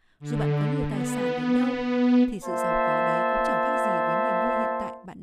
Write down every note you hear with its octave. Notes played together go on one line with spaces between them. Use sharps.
D3
B3
A#3 F4 C5 E5 A5